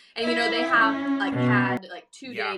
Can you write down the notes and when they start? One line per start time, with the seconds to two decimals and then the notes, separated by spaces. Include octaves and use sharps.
0.22 E4
0.78 C#4
1.32 B2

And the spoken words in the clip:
and you know, they have like had like two day Yeah.